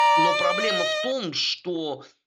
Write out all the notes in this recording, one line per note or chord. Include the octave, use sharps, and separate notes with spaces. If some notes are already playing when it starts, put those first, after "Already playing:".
Already playing: D5 A#5
D#5